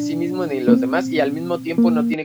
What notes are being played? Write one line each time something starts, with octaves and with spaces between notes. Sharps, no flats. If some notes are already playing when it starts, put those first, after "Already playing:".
Already playing: D4
A#3
C4
A#3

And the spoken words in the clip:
sí mismo ni de los demás y al mismo tiempo no tiene